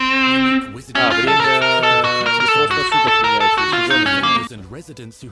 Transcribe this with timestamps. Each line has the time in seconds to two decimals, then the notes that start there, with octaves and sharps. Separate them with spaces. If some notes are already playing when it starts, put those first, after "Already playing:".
Already playing: C4
0.95 C#4
1.11 F4
1.28 A4
1.40 A#4
1.44 A4
1.62 A#4
1.83 A4
2.04 F#4
2.26 A#4
2.40 A#4
2.48 A4
2.71 F#4
2.92 A4
3.08 A4
3.24 A#4
3.41 A4
3.58 F#4
3.73 F4
3.90 D#4
4.06 C#4
4.23 A#3